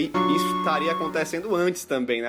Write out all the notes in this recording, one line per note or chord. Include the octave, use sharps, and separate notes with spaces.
F#3 D4 F4 C#6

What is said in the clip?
E isso estaria acontecendo antes também, né?